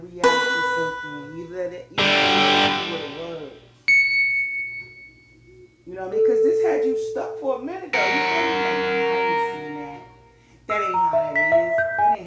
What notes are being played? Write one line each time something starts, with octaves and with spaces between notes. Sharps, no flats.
B4
D3 G3
C#7
A4
A#4 F#5
E6
A#5
E5
B6
E5
G6
G#5